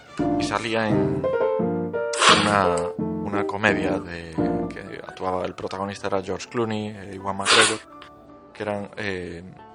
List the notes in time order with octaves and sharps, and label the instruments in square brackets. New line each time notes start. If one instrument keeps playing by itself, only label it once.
[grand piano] A1 G2 D#3 D4 F4
D2 C3 D#3 G3 D#4 G4
C5
A#4
A4 C5
G2 F3 A#3
A#4 D5
F2 D#3 A3
A4 C5
F2 D#3 A3
D#4 G4
D2 D3 F3 A#3 D#4 G4
A1 G2 F3 A#3 D4 F4